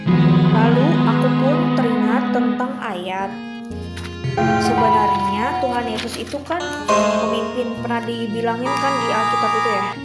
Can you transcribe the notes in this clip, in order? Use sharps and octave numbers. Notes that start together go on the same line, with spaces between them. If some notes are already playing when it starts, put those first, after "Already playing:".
D#3 F3 F#3 G#3 B3 F#4
C3
A2 F4 G#4 G5
F#5
B5
D4
G#3 A3 C5 D#5
G#4 A#5 B5 D6